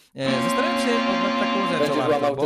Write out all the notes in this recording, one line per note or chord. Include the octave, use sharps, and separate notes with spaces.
A#3 C4 C#4 F4